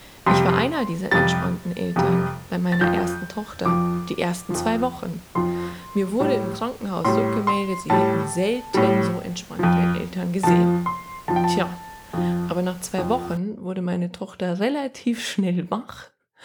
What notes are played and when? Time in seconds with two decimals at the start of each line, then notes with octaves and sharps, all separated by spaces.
0.26 F2 C3 G3 C6
1.11 F2 C3 G3 A6
1.96 F2 C3 G3
2.72 A6
2.81 F2 F3 G6
3.66 F2 F3 D6
4.50 F2 F3
5.35 F2 F3 C6
6.20 A2 G3
7.04 A2 G3 C6
7.47 C6
7.90 A2 G3 A5
8.74 A2 G3
9.59 F2 F3
10.43 F2 F3 A5
10.86 C6
11.28 F2 F3 A5
11.36 G5
11.44 A5
12.13 F2 F3
12.98 F2 F3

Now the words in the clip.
ich war einer dieser entspannten Eltern bei meiner ersten Tochter, die ersten zwei Wochen. Mir wurde im Krankenhaus rückgemeldet, sie hätten selten so entspannte Eltern gesehen. Tja, aber nach zwei Wochen wurde meine Tochter relativ schnell wach.